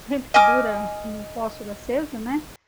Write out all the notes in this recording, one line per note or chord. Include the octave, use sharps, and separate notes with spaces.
D#5 G#5 D6 F6